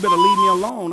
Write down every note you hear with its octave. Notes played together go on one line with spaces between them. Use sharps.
C6
B5
C6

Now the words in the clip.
better leave me alone.